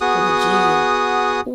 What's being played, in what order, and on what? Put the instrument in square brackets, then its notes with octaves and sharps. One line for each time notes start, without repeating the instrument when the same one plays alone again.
[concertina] B3 F#4 G#4 D#6